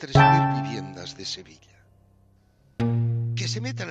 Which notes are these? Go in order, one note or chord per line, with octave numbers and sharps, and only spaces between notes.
C#3 E5 G5 A5
A#2